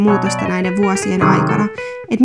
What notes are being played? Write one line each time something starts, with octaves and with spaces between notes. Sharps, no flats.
B2 F#3 C#5
D5
E5
D#5
B4
A#4
G4
G#4
C3 D#3 F#3 G#4
A4
B4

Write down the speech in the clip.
muutosta näiden vuosien aikana, että